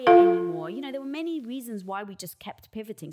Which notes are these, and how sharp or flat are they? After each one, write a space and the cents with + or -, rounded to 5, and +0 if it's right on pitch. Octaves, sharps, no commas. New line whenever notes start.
F4 +0 A4 +0 F5 +0